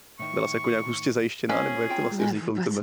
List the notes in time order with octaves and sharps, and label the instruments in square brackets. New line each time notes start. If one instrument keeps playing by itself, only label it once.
[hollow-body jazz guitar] A2 D#3 [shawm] C#6
[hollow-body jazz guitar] A#3 C4 C#5 [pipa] C#4 [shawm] G#4
[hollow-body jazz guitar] F4 G5 A#5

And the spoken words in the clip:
Byla jsi jako nějak hustě zajištěná, nebo jak to vlastně ne, vzniklo u tebe?